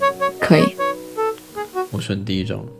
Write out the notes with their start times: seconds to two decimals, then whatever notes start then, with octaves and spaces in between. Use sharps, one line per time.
0.02 C#5
0.21 C#5
0.41 D#5
0.52 D#5
0.60 C#5
0.79 C#5
1.17 A4
1.56 G#4
1.75 F#4